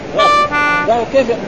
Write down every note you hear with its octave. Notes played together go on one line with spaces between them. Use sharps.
D5
D4